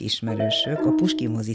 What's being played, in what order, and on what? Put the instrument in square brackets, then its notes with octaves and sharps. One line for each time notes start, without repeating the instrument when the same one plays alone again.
[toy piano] E4 A#4 C#5
C#5 E5
D#5
D#5
D#4 F#4 B4 D#5